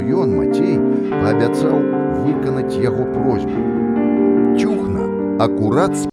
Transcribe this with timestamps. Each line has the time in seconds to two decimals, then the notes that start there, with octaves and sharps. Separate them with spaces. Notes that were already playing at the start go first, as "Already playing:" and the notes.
Already playing: C3 A#3
0.10 G4
0.31 D4
0.51 A#3
0.72 C3
0.92 G3
1.12 D3
1.33 A#4
1.53 C4
1.73 G3
1.93 D3
2.14 C3
2.33 D2
2.54 C4
2.75 G3
2.94 C3
3.16 D2
3.35 G3
3.55 A#2
3.76 A#2
3.96 D4
4.16 G3
4.37 A#2
4.58 G3
4.78 G2
4.98 A#4
5.19 D4
5.38 G3
5.59 G2
5.79 D3